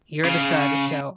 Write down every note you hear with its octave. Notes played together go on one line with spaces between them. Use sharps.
C#3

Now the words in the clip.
You're the star of the show.